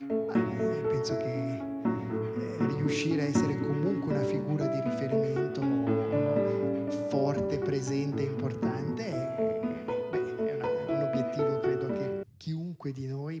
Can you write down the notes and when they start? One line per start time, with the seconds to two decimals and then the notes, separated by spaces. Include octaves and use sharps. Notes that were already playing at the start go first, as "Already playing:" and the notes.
Already playing: C#3
0.10 A3
0.35 F#3
0.59 A3
0.84 A4
1.09 E4
1.35 C#3
1.60 C#4
1.85 F#3
2.10 A2
2.36 B3
2.60 F#3
2.85 D3
3.11 C#4
3.35 F#3
3.61 D3
3.85 C#4
4.10 G3
4.36 G3
4.61 E4
4.86 B3
5.11 A3
5.36 F#4
5.62 C#4
5.87 A2
6.12 D4
6.36 G3
6.62 C#3
6.87 D4
7.12 G3
7.37 G3
7.62 F#4
7.87 C#4
8.12 A2
8.37 B3
8.62 F#3
8.88 B2
9.12 E4
9.38 A3
9.63 B3
9.88 B4
10.13 F#4
10.39 A3
10.64 B4
10.88 E4
11.13 B3
11.39 A4
11.64 F#4
11.89 G3